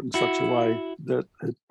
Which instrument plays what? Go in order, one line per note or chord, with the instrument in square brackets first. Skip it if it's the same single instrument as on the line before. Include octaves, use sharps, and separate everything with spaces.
[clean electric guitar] E4 F#4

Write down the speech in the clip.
it in such a way that it,